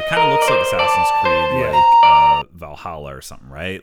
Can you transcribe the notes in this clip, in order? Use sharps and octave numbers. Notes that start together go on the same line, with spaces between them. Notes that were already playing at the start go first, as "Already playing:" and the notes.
Already playing: D#5
A#4
D5
C5
D5 A5
C5
A#5
D5